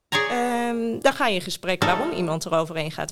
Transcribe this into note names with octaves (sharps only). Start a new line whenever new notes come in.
G#4 C#5 D5 G#5 A#5
G3 A3 D#4 A4 A#4